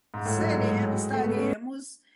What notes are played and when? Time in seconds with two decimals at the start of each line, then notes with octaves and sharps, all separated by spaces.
0.14 G#2
0.26 A2
0.37 F#3
0.51 G#3
1.13 A3
1.24 B3
1.37 C#4